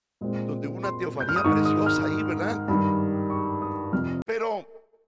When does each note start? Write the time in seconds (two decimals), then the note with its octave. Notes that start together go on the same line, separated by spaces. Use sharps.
0.21 A#2 G#3 C4
0.83 C6
1.20 G6
1.29 F6
1.36 D#6
1.44 G#2 D#3 G#3 C#6
1.65 D#6
1.86 F6
2.68 G2 D#3 G3
3.30 C#6
3.62 D#6
3.93 F2 C3 F3 F6